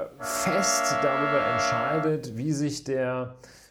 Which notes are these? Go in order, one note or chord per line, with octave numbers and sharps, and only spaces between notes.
A#3 D4 C#5 E5 F5